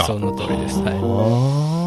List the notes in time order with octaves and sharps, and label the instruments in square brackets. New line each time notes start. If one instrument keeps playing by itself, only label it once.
[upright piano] C2 A#4
C2
G3
A#2
C#5